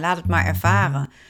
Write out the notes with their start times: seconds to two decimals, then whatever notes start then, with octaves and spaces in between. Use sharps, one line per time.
0.25 F#2
0.64 G#2
0.82 C#3